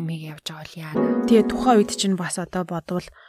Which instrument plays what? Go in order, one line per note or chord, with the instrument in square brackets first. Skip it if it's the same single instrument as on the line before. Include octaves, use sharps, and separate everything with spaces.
[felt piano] G#3 A#3 B3 C#4 F#4 G#4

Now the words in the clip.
юмыг явж байгаа л яана. Тэгээ тухайн үед чинь бас одоо бодвол